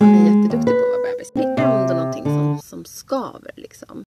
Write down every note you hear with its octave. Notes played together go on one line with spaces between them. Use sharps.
G#3
D#2
B4
C4
C3
D3